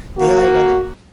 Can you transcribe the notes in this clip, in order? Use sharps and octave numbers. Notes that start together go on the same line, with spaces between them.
A#3 F#4